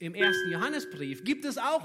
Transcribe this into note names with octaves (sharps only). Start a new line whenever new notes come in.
F#4 G6 G#6 G7